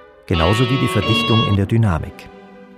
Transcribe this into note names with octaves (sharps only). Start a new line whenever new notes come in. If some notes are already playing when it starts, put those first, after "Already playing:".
F#3
E3
G#2 D3 A#3 C#5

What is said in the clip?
genauso wie die Verdichtung in der Dynamik.